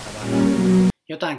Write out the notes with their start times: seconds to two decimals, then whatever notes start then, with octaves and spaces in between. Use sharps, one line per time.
0.18 A#2 G3 A#3 C#4 D5
0.49 B2 F#3 A#3